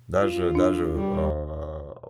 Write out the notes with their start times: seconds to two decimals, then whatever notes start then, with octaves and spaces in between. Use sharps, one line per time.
0.19 F4
0.55 D4
0.96 G3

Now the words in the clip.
Даже, даже э,